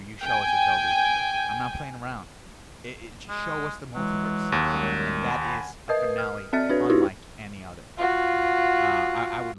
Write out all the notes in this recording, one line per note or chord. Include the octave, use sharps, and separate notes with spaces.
G5 G#5
G#3
E3 F#3 G#3
D#2
F#2 G3 G#3
F#5 G#5 B5
A#4 B4 D#5 D#6
F6
C4 A4 D5 E5 F6 A6
D4 F#4 B4 C#5
D#4 E4 F#4 G4 B4
F4 F#4